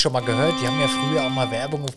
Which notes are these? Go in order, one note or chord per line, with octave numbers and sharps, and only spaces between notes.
C4 D6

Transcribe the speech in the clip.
schon mal gehört, die haben ja früher auch mal Werbung auf